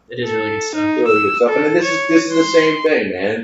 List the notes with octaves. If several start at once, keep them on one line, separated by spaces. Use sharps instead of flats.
A4
D#4
E6
A4
C#5
C6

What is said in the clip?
It is really good stuff. It's really good stuff. And then this is this is the same thing, man.